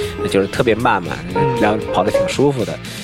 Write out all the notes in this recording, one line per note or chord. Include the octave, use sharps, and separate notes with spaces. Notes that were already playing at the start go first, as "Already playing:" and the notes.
Already playing: G#4
G#4
A#4
G#4
C5
C#5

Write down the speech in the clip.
就是特别慢嘛，聊跑得挺舒服的。